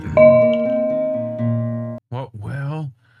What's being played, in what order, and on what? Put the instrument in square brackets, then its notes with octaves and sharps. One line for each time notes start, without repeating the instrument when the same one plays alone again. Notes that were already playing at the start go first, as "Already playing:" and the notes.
Already playing: [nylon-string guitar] D#3
[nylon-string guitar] A#3 [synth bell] D#5
[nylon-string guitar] A#3
C4
D#3
A#2
A#2